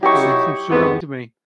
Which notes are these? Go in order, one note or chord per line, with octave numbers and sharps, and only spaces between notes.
F#3 D#4 E4 G4 C#6
F2 G#2 B3